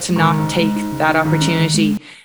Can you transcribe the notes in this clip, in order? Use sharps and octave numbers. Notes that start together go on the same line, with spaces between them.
G#3
D#3
C#3
G#2
C#3
G#3
D#4
C#3
D#4
G#2 D#3
C#4
D#3
G#3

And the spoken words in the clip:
to not take that opportunity,